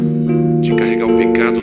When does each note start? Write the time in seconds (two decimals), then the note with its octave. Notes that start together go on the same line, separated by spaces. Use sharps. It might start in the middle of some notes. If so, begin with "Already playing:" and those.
Already playing: D#3 F#3 A#3 F4
0.27 D#3 F#3 A#3 F4
0.67 F#3 A#3 F4 A4
1.08 F#3 A#3 F4 A4